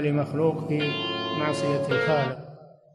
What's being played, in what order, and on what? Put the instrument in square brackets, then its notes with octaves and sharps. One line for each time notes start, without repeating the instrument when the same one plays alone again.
[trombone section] F#2 A2
[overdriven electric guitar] F4
[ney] C#5
[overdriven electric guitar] A#3 [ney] A4 [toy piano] B4